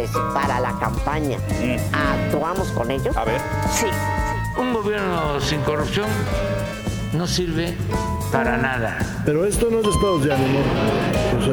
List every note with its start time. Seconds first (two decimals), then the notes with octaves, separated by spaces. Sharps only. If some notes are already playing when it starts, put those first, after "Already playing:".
0.14 G3 D#4 A#4 C5 C#6 D#6
1.42 D2 D#3 D#4 E5
1.89 F3 G3 A3 C#4 D#4
2.52 C5
3.25 D4 D#4 G#4 A4
3.76 A#5
4.54 F2 D#5 C#6
4.98 C5
5.17 F5
5.43 G3 C4
6.02 G4 A4 C5
6.26 D#4 F4 G#4 D5
7.89 A3 B4 E5
8.32 A#3 A#4
9.85 C6
10.31 G#2 G4
10.45 A#2 D3
10.76 C#4 E4
10.91 D4 F4
11.15 G4 D#5